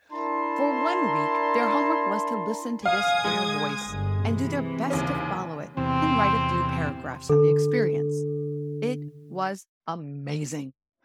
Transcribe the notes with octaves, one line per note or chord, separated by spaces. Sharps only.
D4 E4 A#4 A5 A#5 C6
F5 G#5 D#6 G#6
G#3
G1
C3 E3
D#2 C#3 C#4
E2 C3 C4
D3 A4